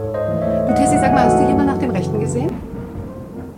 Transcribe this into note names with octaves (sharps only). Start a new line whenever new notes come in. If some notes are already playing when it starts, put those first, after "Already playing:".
Already playing: G#2 A4 C#5
C5 D#5
E3 A3
C#5 E5
G#2 D#5 F#5
F#5
G#5
E3 A3 D#5 F#5
F#4 A4
F#2
C#3 E3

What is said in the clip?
Du, Tessie, sag mal, hast du jemand nach dem Rechten gesehen?